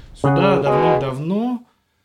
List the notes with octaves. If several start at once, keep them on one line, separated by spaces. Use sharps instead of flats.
C#3 G#4 F#5
B2 G#3 G#4